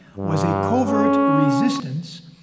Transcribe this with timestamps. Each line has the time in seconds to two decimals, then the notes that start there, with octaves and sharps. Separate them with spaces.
0.18 G2
0.86 C#4